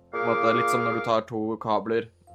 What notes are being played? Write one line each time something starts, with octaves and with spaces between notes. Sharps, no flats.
A#2 G#4 A#4 F5 D6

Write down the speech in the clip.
måte, Litt som når du tar to kabler